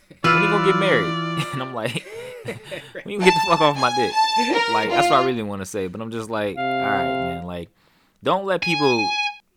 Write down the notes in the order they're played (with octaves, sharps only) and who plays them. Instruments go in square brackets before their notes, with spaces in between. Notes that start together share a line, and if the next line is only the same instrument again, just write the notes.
[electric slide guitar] E3 [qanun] F4 B4 [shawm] D5 [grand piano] E6 F6
[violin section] A5
G#5
A5
A#4
F4
[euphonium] C3 [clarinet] F5
[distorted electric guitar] G#5